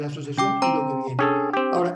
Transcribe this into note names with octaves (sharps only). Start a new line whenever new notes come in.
C#4 G5 D6
C4 A#5
C#4 D4 G#4 A4
C4 G4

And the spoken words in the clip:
la, asociación y lo que viene. Ahora,